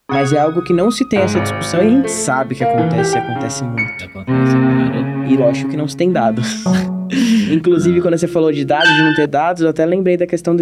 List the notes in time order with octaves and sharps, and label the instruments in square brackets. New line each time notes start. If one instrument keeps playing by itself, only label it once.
[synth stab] C#3 F#5 G#6 [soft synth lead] D#6
[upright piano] G#2
G#1
F3
A3
A#3
E3
G4
G5
C#3
C#7
[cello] C3 A#3
C#3
A3
[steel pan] F#3
[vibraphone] E4 F4
[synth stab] A5 F#6 G6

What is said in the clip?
Mas é algo que não se tem essa discussão e a gente sabe que acontece e acontece muito. Acontece, é claro. E lógico que não se tem dados. Inclusive, Não. quando você falou de dados, de não ter dados, eu até lembrei da questão do